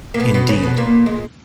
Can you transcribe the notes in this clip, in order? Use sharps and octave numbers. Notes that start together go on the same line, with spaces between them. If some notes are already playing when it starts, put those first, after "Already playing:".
A#3
B2 B3
B2 B3
C#3 C#4
B2 B3
A#2 A#3
G#3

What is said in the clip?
indeed,